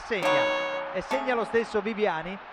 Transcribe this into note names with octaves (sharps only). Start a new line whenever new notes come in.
D#3 F#3 B3 C#5
A3 C#4 G#4